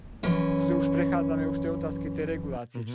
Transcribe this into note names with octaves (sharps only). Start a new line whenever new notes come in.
F#2 E3 C#4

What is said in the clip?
už prechádzame už tej otázky tej regulácie, mm-hmm.